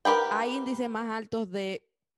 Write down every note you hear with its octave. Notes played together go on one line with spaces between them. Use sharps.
G4 A#4 B4 G5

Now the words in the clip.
Hay índices más altos de